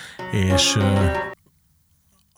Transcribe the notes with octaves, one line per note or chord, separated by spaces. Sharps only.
F#3
F3 C#4
F#3 C4
F#3
G3
F#3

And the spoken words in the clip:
és